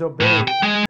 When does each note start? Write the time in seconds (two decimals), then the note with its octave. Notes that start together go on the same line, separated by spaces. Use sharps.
0.21 A2
0.48 G5
0.63 G#3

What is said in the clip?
obeyed,